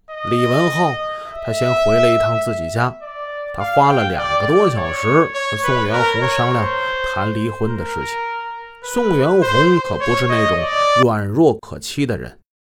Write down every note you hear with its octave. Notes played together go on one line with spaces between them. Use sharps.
D#5
E5
D5
F5
G5
D5
D5
C#5
C#5
B4
A#4
C#5
C5
A#4
B4
C5
C#5
D#5
D5